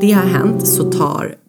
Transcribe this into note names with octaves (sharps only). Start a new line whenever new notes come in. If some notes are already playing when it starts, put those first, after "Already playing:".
Already playing: G3
C3 G4
F#4
E4
F#4
F#3
F#3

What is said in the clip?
det har hänt så tar